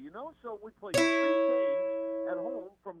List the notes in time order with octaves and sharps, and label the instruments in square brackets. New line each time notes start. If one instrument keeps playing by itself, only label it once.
[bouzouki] E4 C#5